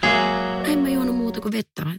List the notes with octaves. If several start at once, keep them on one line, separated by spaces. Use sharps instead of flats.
F#3 G#3 A#3 G#4 E5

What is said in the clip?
en mä juonut muuta kuin vettä.